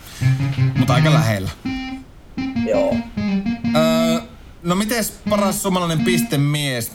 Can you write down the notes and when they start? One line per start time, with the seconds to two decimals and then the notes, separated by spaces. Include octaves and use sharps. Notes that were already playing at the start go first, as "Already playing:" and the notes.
0.22 C3
0.40 C#3
0.58 C3
0.76 C#3
0.88 C#3
0.94 D#3
1.66 C4
2.38 C4
2.56 A#3
2.74 C4
2.92 A#3
3.17 G#3
3.28 G3
3.46 A#3
3.65 A#3
5.27 G#3
5.99 A#3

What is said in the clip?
Mutta aika lähellä. Joo. Öö, no miten paras suomalainen pistemies?